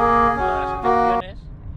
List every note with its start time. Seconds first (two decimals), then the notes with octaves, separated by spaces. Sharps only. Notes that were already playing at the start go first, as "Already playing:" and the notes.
Already playing: A#3 G#4
0.37 C#4 F#4
0.83 A#3 F#4